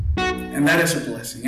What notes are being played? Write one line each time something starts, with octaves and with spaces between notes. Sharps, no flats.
F#3 B3 D#4 F#4 A4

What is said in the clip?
And that is a blessing.